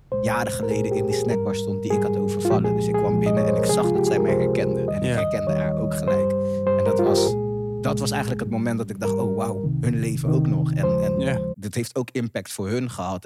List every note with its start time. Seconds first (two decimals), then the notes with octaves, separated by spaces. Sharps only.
0.12 C2 A#2 G#3 C5
0.63 A#4
0.71 C2 A#2 G#3 G#4
0.91 G4
1.11 G#4
1.31 G#2 G3 A#4
1.90 G#2 G3 G#4
2.45 F4
2.50 C2 A#2 F3 G#3 G4
2.64 G#4
2.94 G#4
3.10 C2 A#2 F3 G#3
3.26 D#5
3.37 C#5
3.48 C5
3.58 A#4
3.69 C#2 C3 F3 G#3 G#4
3.84 F4
3.95 G4
4.07 G#4
4.18 A#4
4.28 C#2 C3 F3 G#3 C5
4.88 D#2 D#3 G3 D#5
5.18 D#5
5.47 D#2 D#3 G3 C#5
6.07 G2 G3 C5
6.66 G2 G3 C5
6.86 A#4
6.99 F4
7.06 G4
7.18 A#4
7.26 C2 A#2 G#3 G#4
7.85 C2 A#2 G#3
8.45 G#2 G3
9.05 G#2 G3 A#4
9.64 C2 C3 D#3
10.23 C2 C3 D#3
10.83 D#2 C#3 F3 G#3 C5